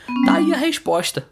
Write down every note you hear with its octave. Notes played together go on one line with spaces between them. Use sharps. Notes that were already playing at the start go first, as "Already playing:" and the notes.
B3
C#4
G3
D4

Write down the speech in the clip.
Tá aí a resposta.